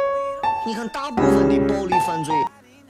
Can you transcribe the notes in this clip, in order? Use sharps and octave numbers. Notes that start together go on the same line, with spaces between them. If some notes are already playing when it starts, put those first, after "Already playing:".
Already playing: C#5
A5
C#2 C#3 G3 C#4
A5
A#5